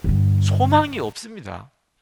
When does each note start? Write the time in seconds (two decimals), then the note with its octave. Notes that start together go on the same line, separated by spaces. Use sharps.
0.04 G2 D3